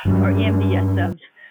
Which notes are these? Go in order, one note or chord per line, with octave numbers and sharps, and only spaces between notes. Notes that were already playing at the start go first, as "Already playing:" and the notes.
G2 F#3 G3